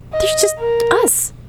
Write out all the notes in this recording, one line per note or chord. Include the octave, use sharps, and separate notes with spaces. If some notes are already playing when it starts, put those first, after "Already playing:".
D#5
A#4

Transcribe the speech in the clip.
There's just us.